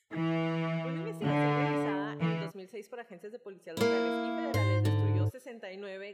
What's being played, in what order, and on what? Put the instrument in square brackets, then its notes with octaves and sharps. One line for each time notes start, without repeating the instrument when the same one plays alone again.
[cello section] E3
D3
E3
[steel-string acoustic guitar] A#3 E4
[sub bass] G#2 [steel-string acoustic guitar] C5
[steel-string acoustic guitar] D3